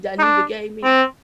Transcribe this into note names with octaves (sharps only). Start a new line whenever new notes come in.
D#4
D4
C4